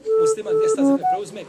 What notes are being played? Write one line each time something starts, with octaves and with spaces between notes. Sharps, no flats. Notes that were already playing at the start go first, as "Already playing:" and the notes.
A4
A4
C#4
F#5